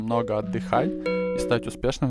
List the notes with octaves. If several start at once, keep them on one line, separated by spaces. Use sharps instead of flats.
B4
F#3
D#4 F#4 C#5
F#3 B4
D#4 F#4 C#5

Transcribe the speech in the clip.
много отдыхать и стать успешным